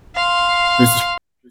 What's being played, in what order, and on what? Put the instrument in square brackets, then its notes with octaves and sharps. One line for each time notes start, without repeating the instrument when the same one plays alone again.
[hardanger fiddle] F5 C6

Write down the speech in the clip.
questo